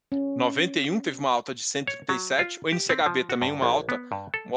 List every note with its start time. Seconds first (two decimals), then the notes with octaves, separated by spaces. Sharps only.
0.12 C#4
1.87 C#5
2.09 F#3
2.39 F4
2.72 G4
2.90 C4
3.06 F3
3.30 F#4
3.42 G2
3.62 A#1
3.89 B3
4.12 G2
4.34 A4